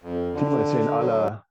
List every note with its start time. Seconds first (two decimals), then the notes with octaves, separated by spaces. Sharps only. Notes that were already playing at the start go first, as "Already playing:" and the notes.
0.02 F2
0.34 D3
0.99 F#3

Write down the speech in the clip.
Klima ist ja in aller